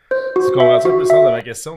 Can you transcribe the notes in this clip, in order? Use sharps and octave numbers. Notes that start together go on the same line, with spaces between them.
C5
F#4
E5
F#4
E5